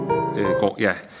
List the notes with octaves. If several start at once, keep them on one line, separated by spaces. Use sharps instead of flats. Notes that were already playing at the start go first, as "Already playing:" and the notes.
Already playing: C#3 E3 G3
A#4
C5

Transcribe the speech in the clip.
øh, gå, ja,